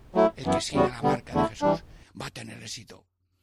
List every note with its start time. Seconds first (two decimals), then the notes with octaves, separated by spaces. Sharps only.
0.15 F#3 A3 E4
0.44 F#2 E3 B3 E4
0.73 E2 C#3 G3 B3 F#4
1.02 D3 G3 B3
1.31 E2 D3 A3 E4
1.61 E3 G3 D4